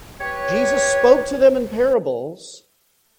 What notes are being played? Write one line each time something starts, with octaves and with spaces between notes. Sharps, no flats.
G4 B4 C#5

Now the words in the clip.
Jesus spoke to them in parables